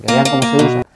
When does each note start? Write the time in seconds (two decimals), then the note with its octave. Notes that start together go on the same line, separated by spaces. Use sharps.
0.08 A#3
0.25 A#3
0.42 A#3
0.59 B2